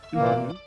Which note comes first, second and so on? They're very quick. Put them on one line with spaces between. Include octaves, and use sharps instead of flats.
A#3 A#2 E3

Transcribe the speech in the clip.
Mhm.